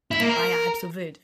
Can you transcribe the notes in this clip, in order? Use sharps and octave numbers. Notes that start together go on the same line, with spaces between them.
E4
A#3
A#4